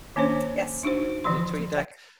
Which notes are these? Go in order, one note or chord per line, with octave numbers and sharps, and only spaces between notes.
D#3 A#3 C#4 D4 C5 C#5
D4 D#4 F#4 C5
D3 E3 F3 C6